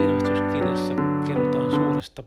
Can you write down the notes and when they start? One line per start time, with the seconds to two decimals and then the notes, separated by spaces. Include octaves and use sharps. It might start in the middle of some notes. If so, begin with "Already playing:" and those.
Already playing: G2 B3
0.24 D4
0.61 F#3
0.98 D3
1.36 B3
1.73 D3